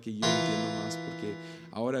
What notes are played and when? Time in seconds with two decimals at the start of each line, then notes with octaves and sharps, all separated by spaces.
0.23 E3 F4 A#4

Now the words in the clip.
que yo entiendo más porque ahora